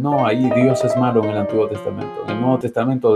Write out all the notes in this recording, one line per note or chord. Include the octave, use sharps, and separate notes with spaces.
D5
D#4
G4
D#5
E5
G4 D#5
D#5
E5
C5
D#4
D5
F3 C#5
F3
G#4
F3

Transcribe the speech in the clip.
no, ahí Dios es malo en el Antiguo Testamento, en el Nuevo Testamento